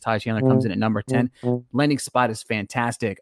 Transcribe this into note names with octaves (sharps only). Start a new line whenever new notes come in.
C3
C3
B2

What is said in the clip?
Ty Chandler comes in at number 10. Landing spot is fantastic.